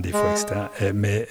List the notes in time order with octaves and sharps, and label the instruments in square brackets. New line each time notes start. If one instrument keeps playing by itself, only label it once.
[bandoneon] G#3